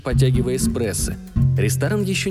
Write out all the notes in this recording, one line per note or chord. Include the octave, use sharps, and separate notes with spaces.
C3
F#3
F#2 D3
F3 F#3
F2 C3